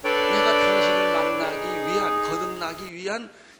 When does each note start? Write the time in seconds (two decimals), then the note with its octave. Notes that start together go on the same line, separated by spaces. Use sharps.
0.04 D4 A4 B4 C#5 D5 G5
1.41 D#4 G#4